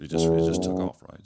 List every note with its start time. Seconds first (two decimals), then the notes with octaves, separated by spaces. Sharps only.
0.12 E2
0.52 F#2